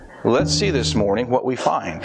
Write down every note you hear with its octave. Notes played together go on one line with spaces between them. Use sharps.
E2 D#3 D4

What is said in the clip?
let's see this morning what we find.